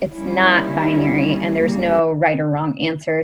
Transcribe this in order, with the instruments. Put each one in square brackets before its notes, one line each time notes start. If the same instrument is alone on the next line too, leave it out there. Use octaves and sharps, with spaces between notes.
[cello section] D#2 D#3 G3 C#4 E4
D#2 C#3 G3 A#3